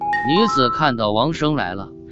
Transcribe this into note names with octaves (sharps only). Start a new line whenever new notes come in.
G#5
A#6
G#5
C6
E6